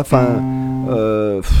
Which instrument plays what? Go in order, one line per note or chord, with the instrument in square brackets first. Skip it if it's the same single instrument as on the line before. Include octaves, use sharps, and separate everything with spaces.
[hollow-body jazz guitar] C3